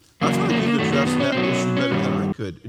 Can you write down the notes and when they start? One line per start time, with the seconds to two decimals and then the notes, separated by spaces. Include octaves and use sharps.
0.21 E2 C#3 F#3 A#3
0.50 A#3
0.58 A3
0.66 A#3
0.78 F#2 D#3 F#3 A3
0.92 A#3
1.07 B3
1.20 C#4
1.32 B2 F#3 C4
1.43 C#4
1.77 C#4
1.91 G2 D#3 G3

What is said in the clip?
I feel like you've addressed that issue better than I could.